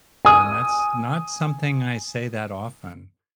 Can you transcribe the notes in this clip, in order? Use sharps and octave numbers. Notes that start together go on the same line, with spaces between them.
G#5 D#6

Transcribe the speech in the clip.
And that's not something I say that often